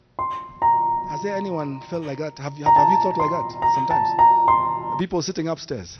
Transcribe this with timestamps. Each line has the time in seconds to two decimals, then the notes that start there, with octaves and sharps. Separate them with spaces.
0.19 C6
0.62 A#5
2.66 A#5
2.76 A5
3.20 C6
3.62 A#5
3.91 A5
4.19 A#5
4.48 C6